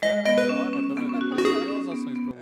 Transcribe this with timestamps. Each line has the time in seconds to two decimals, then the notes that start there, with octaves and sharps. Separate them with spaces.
0.02 G#3 D#5
0.25 B3 D#5
0.38 B4
0.49 C#4
0.73 C#4
0.97 B3
1.09 C#4
1.21 F#4
1.32 D#4
1.38 F#4
1.44 C#4 G#4
1.68 C#4
1.92 B3
2.16 B3